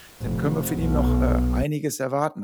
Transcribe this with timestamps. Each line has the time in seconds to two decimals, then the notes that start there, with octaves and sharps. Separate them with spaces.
0.22 F1
0.80 B1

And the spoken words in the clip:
dann können wir von ihm noch einiges erwarten.